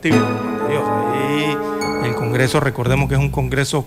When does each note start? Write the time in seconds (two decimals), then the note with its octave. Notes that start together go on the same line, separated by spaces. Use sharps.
0.10 A2 G#3 A3 B3 D#4 D#6
0.61 D3 A4 D5
1.02 F4
1.81 D2 G2 C#7
2.87 B1 F#3